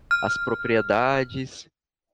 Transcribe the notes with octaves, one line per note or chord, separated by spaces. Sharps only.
F6